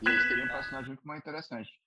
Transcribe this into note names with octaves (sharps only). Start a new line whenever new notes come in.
F#6 G#6 B6 E7